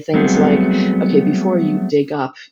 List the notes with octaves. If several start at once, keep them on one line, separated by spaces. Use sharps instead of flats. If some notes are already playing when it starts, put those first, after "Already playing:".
F#3 G3 A3 B3 C4 G#4